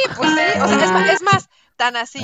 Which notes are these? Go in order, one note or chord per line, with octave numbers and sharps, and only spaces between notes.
D#4
D#5 F5
G2
G#3 C#4
F#3
G4 A#4